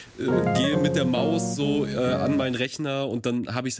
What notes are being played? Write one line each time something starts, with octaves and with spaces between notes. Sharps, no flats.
F#2 C#3 F3 G#3 A#4
F5
D#5
C#5
F#2 C#3 F3 C5
A#2 F#3 A#3
C#2 C#3 G#3
F#2 C#3 G#3 D#5
C#5
D#5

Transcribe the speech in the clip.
äh, gehe mit der Maus so äh, an meinen Rechner und dann habe ich es